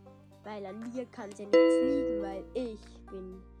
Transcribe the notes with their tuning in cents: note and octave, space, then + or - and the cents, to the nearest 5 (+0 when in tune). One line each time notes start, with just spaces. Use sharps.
E4 +0 B4 +30